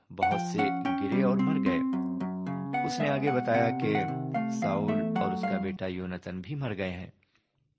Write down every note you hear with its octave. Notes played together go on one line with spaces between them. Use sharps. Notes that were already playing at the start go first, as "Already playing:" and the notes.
F#5
F3 G5
C#4 F#5
C#4 G5
G3
C4
C4
F#2
F#2
C#3
B3 F#5
G#3 E5
B2 F#5
C3 F#5
D#3
F#5
C3
A3 F5
E2 F5
A3 E5
F#3 F#5
G2 F5